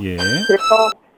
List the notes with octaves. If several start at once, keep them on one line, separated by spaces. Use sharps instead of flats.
G6
E6